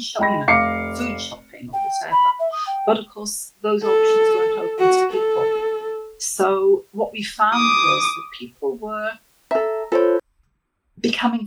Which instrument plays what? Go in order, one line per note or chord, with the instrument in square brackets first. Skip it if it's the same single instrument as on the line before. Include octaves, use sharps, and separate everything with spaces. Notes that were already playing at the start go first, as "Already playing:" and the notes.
[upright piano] G#3 G5 B5 A#6
F1 F5 D6 C7 C#7
[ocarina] G5
B5
E5
D#6
G5
[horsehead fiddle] A4
F#4
A4
[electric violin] D6 D#6
[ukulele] A4 E5 [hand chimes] A#5
[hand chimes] F4 C5 C#5 [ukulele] A4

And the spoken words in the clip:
shop, you know, food shopping or whatever. But of course, those options weren't open to people. So what we found was that people were becoming